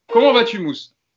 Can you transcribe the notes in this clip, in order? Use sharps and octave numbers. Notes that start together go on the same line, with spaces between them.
A#4